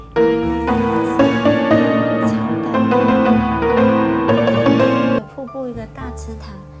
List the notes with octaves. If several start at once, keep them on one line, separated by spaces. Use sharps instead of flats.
E3 A#3 A#4
E3
A2 B3 B4
E3
A#2 C#4 C#5
A#2 D4 D5
A#2 D#4 D#5
A#2
A2
E3
A2 C4 C5
B3 B4
A2
C4 C5
A2 B3 B4
E3
A#4
B4
A2 C4 C5
E3
A#2 C#5
D5
C#5
A#2 D5
C#4 C#5
A#2 C4 C5